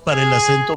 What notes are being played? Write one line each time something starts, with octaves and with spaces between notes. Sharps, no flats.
G#4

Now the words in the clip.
para el acento